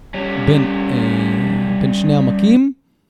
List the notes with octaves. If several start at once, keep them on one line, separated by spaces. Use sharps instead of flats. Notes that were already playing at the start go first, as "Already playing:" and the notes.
G3 C#4